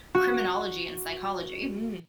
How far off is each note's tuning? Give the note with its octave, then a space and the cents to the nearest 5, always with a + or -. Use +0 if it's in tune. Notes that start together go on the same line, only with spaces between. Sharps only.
F#4 -5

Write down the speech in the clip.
criminology and psychology Mm.